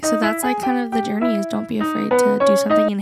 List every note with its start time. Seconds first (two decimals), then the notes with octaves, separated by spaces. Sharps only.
0.03 D#4 D#5
0.22 E4 E5
0.43 G#4 G#5
0.62 G4 G5
0.92 G4 G5
1.21 E4 E5
1.80 D#4 D#5
2.11 B3 B4
2.40 C#4 C#5
2.69 D#4 D#5